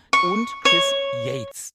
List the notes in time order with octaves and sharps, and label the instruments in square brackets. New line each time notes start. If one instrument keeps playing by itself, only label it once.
[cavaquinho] C#6
C#5